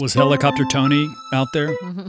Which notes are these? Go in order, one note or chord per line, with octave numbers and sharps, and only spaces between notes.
C4
A5
E6
B4